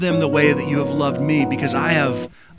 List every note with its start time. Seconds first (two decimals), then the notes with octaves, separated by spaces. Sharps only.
0.10 G#2 C#5
0.33 A#4
0.43 F3 B3 F4 B4
0.76 G#2 C#5
0.96 C#5
1.07 F3 B3 F4 D#5
1.40 G#2 F#5
1.62 F5
1.73 F3 B3 F4
1.84 D#5
2.05 B4